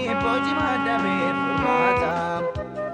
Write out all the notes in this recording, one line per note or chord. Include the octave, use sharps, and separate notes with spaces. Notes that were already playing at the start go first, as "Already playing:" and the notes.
C#4
B3